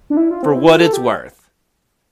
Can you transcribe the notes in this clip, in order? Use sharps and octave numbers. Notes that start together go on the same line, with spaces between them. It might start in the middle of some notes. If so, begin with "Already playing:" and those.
D4
E4
F4
C4
E4
F4
A4
G4